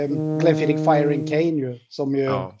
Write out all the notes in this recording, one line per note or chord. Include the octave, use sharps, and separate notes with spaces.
D#3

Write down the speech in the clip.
Glenfiddich Firing Cane ju, som ju ja.